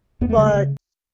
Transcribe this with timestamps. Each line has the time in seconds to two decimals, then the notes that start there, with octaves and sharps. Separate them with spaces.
0.21 E2 B3
0.29 A3
0.37 C#3 G3
0.46 A3
0.54 C#3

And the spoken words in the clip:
but